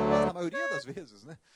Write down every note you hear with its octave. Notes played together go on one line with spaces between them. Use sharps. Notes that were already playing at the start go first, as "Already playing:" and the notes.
Already playing: D2 D3 F#3 A3
D5
C#5